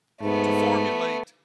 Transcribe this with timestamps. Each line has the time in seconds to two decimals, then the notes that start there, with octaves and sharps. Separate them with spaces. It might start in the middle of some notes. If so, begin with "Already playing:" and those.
0.22 G#2 A3 B3